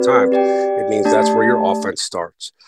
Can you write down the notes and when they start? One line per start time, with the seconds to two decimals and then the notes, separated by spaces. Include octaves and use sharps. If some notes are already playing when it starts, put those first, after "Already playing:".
Already playing: C4 F#4 B4 D5
0.32 G4 D5 G5
1.05 A3 D4 G4 D5 A5